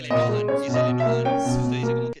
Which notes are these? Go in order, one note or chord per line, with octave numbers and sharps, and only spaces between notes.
A#2 D#5
G#3
C#4 C#5
B2
D#5
B2
E5
A#3
C#4 G5
B2
B2
A#3